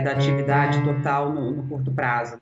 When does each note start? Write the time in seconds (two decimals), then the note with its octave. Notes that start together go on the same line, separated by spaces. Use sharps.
0.16 C#3
0.50 D3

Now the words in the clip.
da atividade total no, no curto prazo.